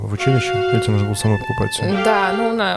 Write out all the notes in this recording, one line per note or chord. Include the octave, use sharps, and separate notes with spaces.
F#4 F5
A5
G4 A4 F5 G5